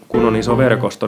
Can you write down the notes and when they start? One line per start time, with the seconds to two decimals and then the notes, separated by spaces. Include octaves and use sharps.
0.14 A#1 A3 F4 A4
0.50 B2 C4 G4 A4 A#5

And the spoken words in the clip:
kun on iso verkosto,